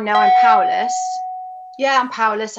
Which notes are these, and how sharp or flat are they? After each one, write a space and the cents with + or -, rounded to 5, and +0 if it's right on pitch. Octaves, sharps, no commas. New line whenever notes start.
F#5 +5